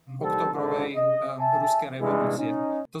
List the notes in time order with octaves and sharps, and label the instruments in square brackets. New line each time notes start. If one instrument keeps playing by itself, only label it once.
[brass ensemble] D#2 G3 A4 C5
G#1 D3
D#5
E5 G#5 A5
G2 E3 G#3
C#4 D#4